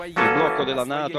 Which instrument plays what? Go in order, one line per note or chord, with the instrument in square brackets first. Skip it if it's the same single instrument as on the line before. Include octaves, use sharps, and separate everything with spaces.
[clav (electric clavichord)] F#3 A#3 C#4 A4 B4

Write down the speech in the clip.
Il blocco della Nato